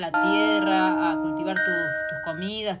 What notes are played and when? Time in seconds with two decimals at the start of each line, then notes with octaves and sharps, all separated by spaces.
0.14 D#4 F5 A5 F6
1.56 D#5 F#6 G6 A#6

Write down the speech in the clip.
la tierra, a cultivar tus comidas,